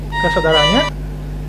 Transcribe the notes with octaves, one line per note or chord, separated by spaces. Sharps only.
A#5
D5 B5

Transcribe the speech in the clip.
ke saudaranya